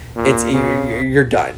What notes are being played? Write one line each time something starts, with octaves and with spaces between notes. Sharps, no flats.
A#2
C#3